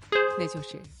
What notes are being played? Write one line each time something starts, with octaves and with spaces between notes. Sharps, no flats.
G#4 C5